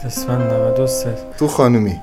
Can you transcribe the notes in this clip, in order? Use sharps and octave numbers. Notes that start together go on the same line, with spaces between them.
C4
E4
C5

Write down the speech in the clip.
اسفند 93 تو خانومی.